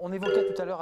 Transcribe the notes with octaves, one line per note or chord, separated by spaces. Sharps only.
G4 G#4 B4 D5